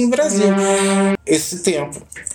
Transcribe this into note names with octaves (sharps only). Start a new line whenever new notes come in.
G3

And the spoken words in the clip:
no Brasil, esse tempo.